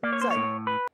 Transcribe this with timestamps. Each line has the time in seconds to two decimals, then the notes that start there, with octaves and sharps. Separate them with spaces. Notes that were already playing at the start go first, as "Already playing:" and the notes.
0.03 A#3 D5
0.13 C#5
0.22 C5
0.31 C#5
0.36 A2
0.67 B4